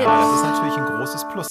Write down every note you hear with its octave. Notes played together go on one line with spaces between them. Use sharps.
A3 D4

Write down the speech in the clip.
Aber das ist natürlich ein großes Plus.